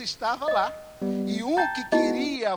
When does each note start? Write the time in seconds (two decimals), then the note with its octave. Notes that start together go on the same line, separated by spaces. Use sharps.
0.48 D#5 D#6
1.02 G3 B3
1.57 G5 A5 A#5 G6 A6
1.92 B3 D#4 E4 F#4 D#5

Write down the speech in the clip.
estava lá. E um que queria